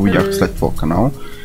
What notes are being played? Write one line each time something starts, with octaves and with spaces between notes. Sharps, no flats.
A#3
D3
G3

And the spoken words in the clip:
видях след твоя канал.